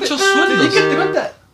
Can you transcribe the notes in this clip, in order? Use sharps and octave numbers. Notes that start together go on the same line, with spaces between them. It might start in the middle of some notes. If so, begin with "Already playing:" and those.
G4 G5
D#3 G4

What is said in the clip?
Muchos sueldos. Que te cuenta,